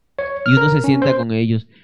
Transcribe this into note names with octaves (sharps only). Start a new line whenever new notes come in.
C#5
F6
A#4
C#4
C5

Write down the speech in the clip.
y uno se sienta con ellos.